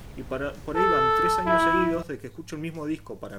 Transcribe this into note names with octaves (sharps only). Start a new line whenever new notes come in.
A4
E4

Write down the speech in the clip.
y para, por ahí van tres años seguidos de que escucho el mismo disco para